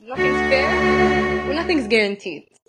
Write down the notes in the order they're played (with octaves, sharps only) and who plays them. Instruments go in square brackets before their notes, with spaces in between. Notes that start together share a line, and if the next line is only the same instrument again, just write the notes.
[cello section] D2 F#4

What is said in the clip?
nothing's fair و nothing's guaranteed.